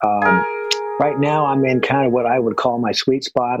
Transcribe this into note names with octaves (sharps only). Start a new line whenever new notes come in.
G#4 A#4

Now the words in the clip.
Um, right now, I'm in kind of what I would call my sweet spot.